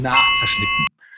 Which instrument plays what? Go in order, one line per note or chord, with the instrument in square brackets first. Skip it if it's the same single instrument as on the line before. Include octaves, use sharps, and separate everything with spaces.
[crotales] C#6 C7 E7 F#7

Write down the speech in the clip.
nach zerschnitten.